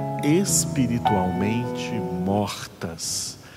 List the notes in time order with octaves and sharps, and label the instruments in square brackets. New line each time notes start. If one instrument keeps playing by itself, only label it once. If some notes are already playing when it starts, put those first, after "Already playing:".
Already playing: [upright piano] C#3 G#3 E5 G#5
C#3
E2
E2
B2 F#5 A5
B2
B3
F#3